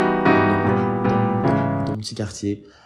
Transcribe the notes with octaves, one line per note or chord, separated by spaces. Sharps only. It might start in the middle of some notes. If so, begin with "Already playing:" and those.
Already playing: E3 G3 B3 D#4 F#4
E3 G3 B3 D#4 F#4
A#2 G3 B3
A#2 G3 B3
C#3 E3 G#3